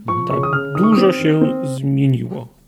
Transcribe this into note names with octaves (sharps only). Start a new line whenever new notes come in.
F3 C#6
C#3 C#6
D#6
C#3 F6
D#3 D#6
C#6
C4 D#6
D#3
C4